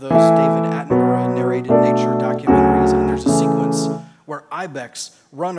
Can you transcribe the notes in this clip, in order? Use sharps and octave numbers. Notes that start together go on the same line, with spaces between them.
E3 A3 E4
B2 F#3 B3
B2 A3 D4 A4 D5
D2 C#3 F#3 C#4 F#4
C#3 E3 A3